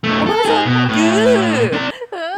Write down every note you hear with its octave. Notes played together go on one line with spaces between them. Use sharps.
F#2 A3
A4
D#4 G#4
B2
A2
C4 D5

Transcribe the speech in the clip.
我们还说 good，